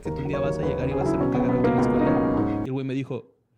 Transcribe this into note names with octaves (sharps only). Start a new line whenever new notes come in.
D#2 A#4
F#3
C#5
D#2
D#2 B4
C#3
G#4
F#3 E4
B2 C#4
B3
F#3
B3
B2
A#3
C#2 B3
C#2 D#4
C#4
F#3
G#2